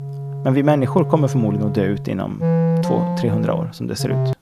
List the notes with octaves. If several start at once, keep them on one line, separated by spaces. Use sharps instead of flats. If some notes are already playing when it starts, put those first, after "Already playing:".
Already playing: C#3
E3
F3
E3
C#3
C3